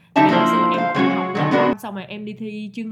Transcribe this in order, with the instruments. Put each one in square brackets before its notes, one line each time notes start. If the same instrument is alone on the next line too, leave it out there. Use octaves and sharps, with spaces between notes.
[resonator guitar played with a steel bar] D3 D#4 G4 E5 A5 A#5
F3 A#3 D4 E4 C5
C5 F5
F#3 G#3 C#4 F#4
D3 D#3 F#3
G#3 B3 D4 F#4 A#4